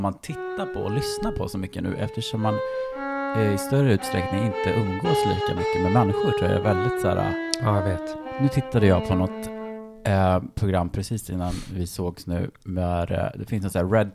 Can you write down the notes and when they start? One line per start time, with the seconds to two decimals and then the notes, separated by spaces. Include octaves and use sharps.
0.29 F#4
0.81 G#4
1.87 A4
2.41 C5
2.93 C#4
3.99 C4
4.52 A4
5.05 G#4
5.57 A4
6.11 G#4
6.64 F#4
7.16 E4
7.69 D#4
8.22 C4
8.75 A3
9.27 A3